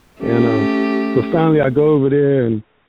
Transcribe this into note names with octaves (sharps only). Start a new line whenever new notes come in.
A3 C#4 G4